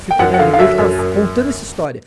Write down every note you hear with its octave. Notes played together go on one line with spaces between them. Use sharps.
G5
F#2 F#5
F#5
D3 F5
F5
F#3 E5
F#2
F#2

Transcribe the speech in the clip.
Fui pregar numa igreja, tava contando essa história.